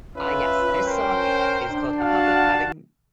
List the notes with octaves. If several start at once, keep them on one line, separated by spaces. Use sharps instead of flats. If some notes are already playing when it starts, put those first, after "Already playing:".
C#4 F4 B4 E5
A#4 C5 G5
D4
F#4 F5 F#5 A5